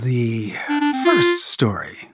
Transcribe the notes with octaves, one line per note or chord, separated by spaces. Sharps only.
D4
D4
C4
F4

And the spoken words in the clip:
the first story